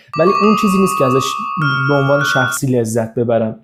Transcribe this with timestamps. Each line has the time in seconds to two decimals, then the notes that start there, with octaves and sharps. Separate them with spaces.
0.14 D6
0.27 C#6
0.35 D6
0.43 D#6
1.62 F6
2.21 F#6